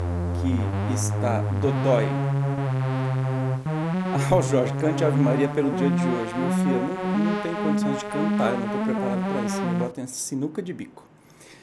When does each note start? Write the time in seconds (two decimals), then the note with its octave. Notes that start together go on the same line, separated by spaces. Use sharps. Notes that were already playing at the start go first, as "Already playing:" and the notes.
Already playing: F2
0.50 F#2
0.61 G2
0.73 G2
0.84 G#2
1.50 G2
1.66 C#3
1.75 C3
1.84 C#3
2.58 C#3
2.67 C3
3.66 D#3
3.83 E3
3.94 F#3
4.05 F#3
4.16 C#3
4.33 C3
4.49 C3
4.66 C#3
5.16 D3
5.73 F#3
5.81 F3
6.48 F#3
7.14 G#3
7.81 G#3
8.47 G3
8.64 G#3
8.81 A3
8.98 G3
9.14 F#3
9.25 G3
9.37 G#3
9.47 G3
9.64 F3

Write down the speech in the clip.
que está dodói. Ah, o Jorge, cante Ave Maria pelo dia de hoje. Meu filho, eu não, não tenho condições de cantar, eu não estou preparado para isso. Você me bota em sinuca de bico.